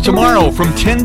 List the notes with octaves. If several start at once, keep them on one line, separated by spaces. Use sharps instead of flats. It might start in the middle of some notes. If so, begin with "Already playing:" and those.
B3
F#4
E4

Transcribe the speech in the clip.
tomorrow from 10